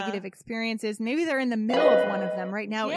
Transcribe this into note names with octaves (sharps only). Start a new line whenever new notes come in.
B4 D#5 F5 B5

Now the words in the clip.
negative experiences, maybe they're in the middle of one of them right now yeah.